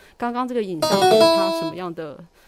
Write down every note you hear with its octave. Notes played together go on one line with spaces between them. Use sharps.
D#4
G3
F#4
A3
E4